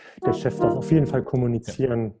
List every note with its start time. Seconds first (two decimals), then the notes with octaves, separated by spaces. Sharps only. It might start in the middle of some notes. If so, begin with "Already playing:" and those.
0.23 D#3 G3 A#3 E4 F#4
0.59 D#4 F4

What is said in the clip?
der Chef das auf jeden Fall kommunizieren, ja.